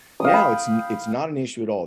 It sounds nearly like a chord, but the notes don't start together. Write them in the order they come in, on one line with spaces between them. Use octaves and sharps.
D#6 F5 G5 B5